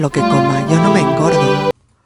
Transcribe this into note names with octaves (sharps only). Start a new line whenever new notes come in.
A2 G3 F4
C3 E3 A3 E4 G4
D3 G3 G4 B4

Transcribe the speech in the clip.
lo que coma, yo no me engordo.